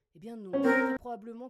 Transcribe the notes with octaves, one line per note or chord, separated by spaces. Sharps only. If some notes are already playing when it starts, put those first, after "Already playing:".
C#4
C4 A#4